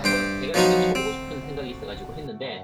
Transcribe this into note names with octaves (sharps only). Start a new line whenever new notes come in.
G2 C5 G5
F3 F#3 B3 D#4 F4 F#4
C4